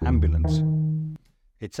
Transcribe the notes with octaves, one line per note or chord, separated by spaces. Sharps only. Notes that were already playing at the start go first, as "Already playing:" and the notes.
D#2
D#3